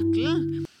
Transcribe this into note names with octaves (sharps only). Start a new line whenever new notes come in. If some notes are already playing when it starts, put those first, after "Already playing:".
Already playing: G2 E4
D3